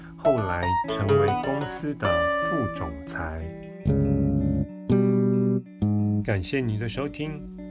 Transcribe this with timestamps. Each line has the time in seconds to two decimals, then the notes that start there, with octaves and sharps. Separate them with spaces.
0.25 E5
0.38 D4
0.63 A#5
0.88 A2
1.09 C#3
1.28 B3
1.43 G3
1.61 F#3
2.04 D5
3.85 G1 C#2 C#3
4.90 B2 G3
5.82 G#2